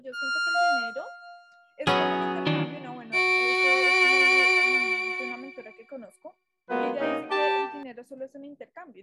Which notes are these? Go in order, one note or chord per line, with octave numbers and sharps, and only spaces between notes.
F6
F5
F#3 B3 C#4 G#4
D#3 E3 D4
F#4 D7
F#3 G#3 A#3 B3 F4 B4
C3 A#3 C#4 D#4
G4 A5